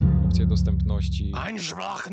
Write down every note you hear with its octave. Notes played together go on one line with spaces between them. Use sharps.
C#2 F#2 C#3 F3